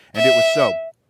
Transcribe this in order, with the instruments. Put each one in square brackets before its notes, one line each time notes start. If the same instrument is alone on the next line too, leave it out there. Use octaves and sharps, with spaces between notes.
[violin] E5